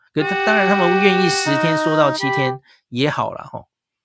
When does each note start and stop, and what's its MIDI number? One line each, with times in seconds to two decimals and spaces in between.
0.20 2.03 66
0.20 1.50 67
1.46 2.16 63
2.21 2.52 67
2.21 2.46 83